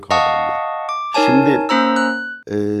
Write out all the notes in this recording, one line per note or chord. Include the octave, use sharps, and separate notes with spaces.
D#5 F5 F#5 A5 C#6 D#6
D6
D#4 A#4 C#5 G#5 A5
A#3 C#4 C5 A#5 E6
F#6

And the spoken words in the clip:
kavramlar. Şimdi e,